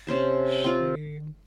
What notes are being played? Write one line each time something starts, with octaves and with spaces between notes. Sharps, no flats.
C3 C#4 C5 A5
C4 F4